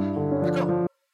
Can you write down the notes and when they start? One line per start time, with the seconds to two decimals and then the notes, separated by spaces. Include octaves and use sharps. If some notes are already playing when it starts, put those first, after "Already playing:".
Already playing: G2 E4
0.16 D3
0.31 C#4
0.42 F3 D4
0.69 F3